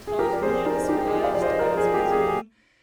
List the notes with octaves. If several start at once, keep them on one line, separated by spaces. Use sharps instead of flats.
G#4
F3 G4 A#4
D5
C4 G#4 C5
D#4 A#4 D5
D#4 G4
G#4
F3
D5 F5
F3 D5
C5 D#5
F3 A#4 D5
G#4
F3
G4
C4
G#4